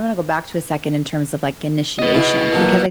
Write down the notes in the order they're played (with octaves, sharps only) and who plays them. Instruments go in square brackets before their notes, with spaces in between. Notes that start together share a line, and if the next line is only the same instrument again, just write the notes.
[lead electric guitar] B4 D#5
[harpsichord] C#3 E4
A#2 F3 F#3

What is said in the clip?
want to go back to a second in terms of like initiation because I